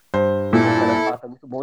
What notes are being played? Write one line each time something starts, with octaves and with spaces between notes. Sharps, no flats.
G2 C5
A#2 E4 A4